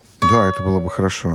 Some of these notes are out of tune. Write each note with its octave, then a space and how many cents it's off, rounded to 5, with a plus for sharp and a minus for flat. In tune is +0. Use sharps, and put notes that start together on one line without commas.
C#5 +30